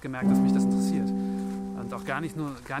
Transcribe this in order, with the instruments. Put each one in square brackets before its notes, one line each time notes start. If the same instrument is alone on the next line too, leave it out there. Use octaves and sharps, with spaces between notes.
[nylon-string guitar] G3 B3 C4 F#4